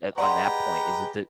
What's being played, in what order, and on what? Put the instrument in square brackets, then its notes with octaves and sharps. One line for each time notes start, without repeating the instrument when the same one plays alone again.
[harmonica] G4 A#5 [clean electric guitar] G#4 D#5 F#5 [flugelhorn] B4 [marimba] D5 C6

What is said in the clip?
at, on that point? Is it to